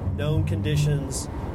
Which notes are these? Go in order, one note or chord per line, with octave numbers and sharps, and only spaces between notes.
G2
D3
G2
G3
D3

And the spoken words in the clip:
known conditions,